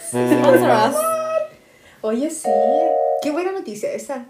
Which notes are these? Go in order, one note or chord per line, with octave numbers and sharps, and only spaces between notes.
B2
A#4 C#5 D#5 F5 F#5